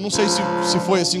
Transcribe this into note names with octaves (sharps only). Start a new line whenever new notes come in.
C#2 F3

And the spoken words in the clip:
não sei se, se foi assim